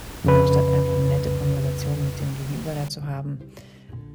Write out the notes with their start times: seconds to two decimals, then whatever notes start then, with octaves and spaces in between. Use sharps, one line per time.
0.24 F2 C#3 B4